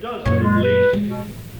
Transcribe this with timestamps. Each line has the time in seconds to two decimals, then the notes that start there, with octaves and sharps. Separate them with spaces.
0.26 F#2 A#2 C#5
0.40 G#3 F4
0.62 B4
0.93 G#3
1.07 B2